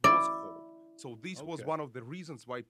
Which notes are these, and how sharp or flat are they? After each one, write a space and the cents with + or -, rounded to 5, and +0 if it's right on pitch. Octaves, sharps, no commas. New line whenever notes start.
E4 +0 D5 +5